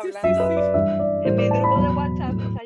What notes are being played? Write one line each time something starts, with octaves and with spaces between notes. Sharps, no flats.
F#2 F#3 E5
B4
D5
G2 E3 G3 E5
D5
A2 E3 G3 C5
D5
A5
B5
E2 B2 F#3 B5
A2 F#3